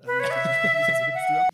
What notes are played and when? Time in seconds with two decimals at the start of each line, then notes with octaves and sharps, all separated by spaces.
0.07 B4
0.20 C#5
0.31 E5
1.14 F#5